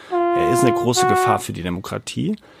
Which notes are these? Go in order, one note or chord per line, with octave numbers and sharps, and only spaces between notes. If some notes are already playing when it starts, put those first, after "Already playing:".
F4
F#4